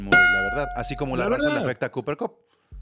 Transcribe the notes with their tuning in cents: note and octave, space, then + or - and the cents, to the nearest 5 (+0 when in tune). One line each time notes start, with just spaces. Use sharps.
F5 +45